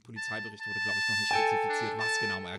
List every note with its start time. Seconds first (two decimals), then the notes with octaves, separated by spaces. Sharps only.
0.17 A5
0.61 A5
1.31 A4 G5 G#5
1.69 D4
2.00 A5